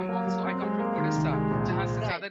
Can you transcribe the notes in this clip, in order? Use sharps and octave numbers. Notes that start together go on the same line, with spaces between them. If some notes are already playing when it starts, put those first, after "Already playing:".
Already playing: F#3
A#3
F#3
C4
G#3
A#3
D#3
C2
G#3
A#1
F3